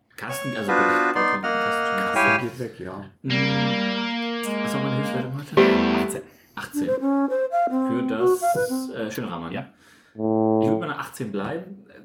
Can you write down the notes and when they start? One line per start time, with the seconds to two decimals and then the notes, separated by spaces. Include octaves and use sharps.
0.29 C#5 C#6
0.68 B3 D4 F4 F#4 B4 C5
1.15 B3 D#4 D5 C6
1.43 A#3 D#5 F#5 F6
2.15 E4 G4 C#5 F5 G5 G#5
3.30 G3 A#3
4.45 G#3
5.57 E2 G3 A3 B3 G4 C5
6.74 D4
6.86 C5
7.00 C#4
7.30 C5
7.52 F5
7.70 C4
8.18 F#4
8.42 F5
8.55 B4
8.69 C4
10.18 A2